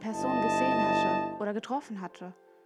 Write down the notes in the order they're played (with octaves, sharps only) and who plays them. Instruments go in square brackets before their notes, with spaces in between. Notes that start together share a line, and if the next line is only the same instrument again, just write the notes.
[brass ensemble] G1 E4 D#5 A5